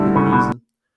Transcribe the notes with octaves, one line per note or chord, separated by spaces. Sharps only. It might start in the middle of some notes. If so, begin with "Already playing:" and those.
Already playing: G2 D3 A3 E4
C#3
B2